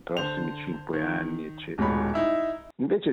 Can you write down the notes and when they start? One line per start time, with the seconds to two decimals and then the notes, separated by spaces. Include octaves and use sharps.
0.17 D3 C5 F7
0.93 D#3
1.78 D#1 G#2 B2 G#3 C#5 B5
2.14 D#4 E4 E5